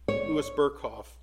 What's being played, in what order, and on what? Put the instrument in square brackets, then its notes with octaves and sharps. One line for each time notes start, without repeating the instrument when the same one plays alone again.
[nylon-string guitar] C#5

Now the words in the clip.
Louis Berkhof